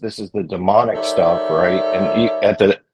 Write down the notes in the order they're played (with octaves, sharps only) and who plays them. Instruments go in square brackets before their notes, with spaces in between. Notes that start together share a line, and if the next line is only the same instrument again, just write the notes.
[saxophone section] D#3 G3 A4 C#5 E5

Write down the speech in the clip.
this is the demonic stuff, right? And at the